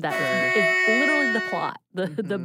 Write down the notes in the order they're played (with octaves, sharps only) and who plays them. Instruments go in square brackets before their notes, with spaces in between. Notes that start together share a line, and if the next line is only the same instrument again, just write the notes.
[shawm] F#4 [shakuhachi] E5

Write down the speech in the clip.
That is Sure. is literally the plot, the the Mhm.